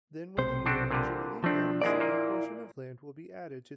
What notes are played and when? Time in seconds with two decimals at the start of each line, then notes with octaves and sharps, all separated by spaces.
0.38 B1 C3 C5
0.65 C4 D4 F#4
0.91 A#2 D3 G3
1.44 F3 A3 C4 D4
1.82 A#1 D#2 G#3 E4 D5
2.00 A#2 A#3